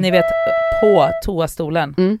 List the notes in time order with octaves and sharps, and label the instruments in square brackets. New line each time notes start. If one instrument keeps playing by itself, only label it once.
[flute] E5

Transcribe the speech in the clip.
ni vet på toastolen, Mm.